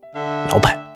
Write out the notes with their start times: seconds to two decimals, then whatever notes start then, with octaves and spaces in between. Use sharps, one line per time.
0.15 D3 E5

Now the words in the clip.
老板